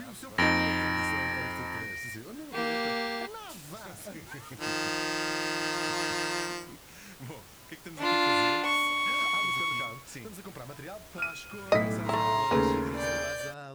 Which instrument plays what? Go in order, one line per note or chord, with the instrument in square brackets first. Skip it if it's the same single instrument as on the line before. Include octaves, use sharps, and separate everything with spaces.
[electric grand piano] F2 D#4 [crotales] A#6 D7
[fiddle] A#3 G4
[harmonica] D#3 F3
[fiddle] D4 F4
C#6
[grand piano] F6 D#7
[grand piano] B1 A2 B6 [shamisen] D#5
[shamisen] A3 E4 [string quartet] A#5 C6
[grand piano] D#2 C#3 A3 [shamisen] A#3 C#4 B4
[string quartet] D5 G6